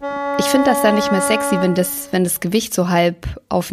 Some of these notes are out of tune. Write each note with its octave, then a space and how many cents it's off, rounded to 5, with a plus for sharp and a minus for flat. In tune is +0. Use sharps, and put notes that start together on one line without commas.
C#4 +30